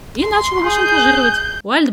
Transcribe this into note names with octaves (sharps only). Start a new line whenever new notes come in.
C6
G#4 G6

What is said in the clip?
и начал его шантажировать. Уальд